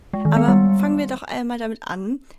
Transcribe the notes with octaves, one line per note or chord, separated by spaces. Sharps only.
G#3
D#3
B3
G3